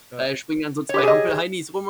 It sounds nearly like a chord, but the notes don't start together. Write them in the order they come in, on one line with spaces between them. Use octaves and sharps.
C#5 G4 B4 G#4 D#5